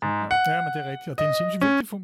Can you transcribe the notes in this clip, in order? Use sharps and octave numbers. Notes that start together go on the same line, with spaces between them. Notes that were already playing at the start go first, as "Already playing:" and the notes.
G#2
F#5
D#5
C#4